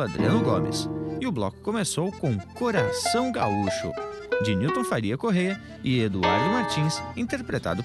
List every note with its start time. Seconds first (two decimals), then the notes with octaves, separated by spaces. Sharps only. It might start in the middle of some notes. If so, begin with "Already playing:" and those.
0.18 A2 D#3 A#3 F4
2.77 B4
3.05 F5
3.42 G#5
3.67 E5
3.97 G#4
4.32 B4
4.68 F#4
6.23 D#4 G#4 A4 D5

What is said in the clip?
Adriano Gomes. E o bloco começou com Coração Gaúcho, de Newton Faria Correia e Eduardo Martins, interpretado